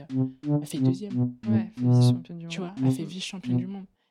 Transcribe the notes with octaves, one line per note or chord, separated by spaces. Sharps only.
C3
D3
C3
B2
A2
B2
C3
B2